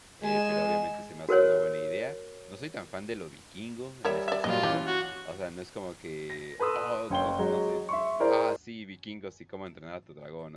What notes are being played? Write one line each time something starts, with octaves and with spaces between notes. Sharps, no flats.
G#3 G#5 E7
F#4 A#4 C5 C#5
G3 A#4 C#5 E5
D5 E5
A#2 F#3 G3 F4 D#5
E3 C#4 G4
F#4
A#6
A4 B4 C6 D#6 E6
F#1 C#5 G5 C6 G7
F#3 G#3
E5 C6 C#6
E4 G#4 A#4 C5 D5